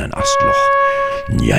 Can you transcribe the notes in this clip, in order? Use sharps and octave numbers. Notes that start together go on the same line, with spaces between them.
C#5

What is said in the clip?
ein Astloch. Ja,